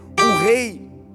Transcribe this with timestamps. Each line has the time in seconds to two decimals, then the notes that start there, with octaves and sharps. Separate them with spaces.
0.18 G4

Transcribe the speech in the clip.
o rei.